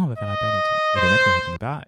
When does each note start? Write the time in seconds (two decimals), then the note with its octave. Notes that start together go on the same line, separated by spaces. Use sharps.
0.18 D#5
0.96 C5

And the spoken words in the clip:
on va faire appel et tout. Et le mec ne répondait pas.